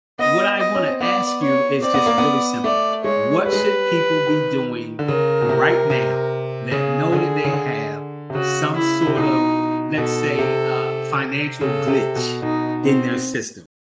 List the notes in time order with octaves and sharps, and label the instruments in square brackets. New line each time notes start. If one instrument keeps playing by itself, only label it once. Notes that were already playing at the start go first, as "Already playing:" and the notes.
[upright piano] B3 [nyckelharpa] D#5
[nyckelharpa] D#5
[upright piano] C#4
C4
[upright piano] B3 [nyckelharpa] D5
[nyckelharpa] C#5
[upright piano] C4 [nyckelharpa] D5
[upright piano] B3
A#3
B3
[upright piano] A3 [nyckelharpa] D5
[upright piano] G#3 [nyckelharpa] C#5
[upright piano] G3 [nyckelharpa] B4
[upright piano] G#3
G3
D#3
D3
[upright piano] C#3 [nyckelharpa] A#4
[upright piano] B2
C3
C3
[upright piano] C#3 [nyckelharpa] G#4
[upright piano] D3
C#3
D3
C3
[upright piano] C#3 [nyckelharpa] F#4
[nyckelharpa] E4
[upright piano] C3
[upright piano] B2 [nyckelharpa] D#4
[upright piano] B2 [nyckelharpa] A4
[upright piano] C3
[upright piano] C#3 [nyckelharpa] A4
[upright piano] C3
B2
[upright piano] B2 [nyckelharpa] D#4
[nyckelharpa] C4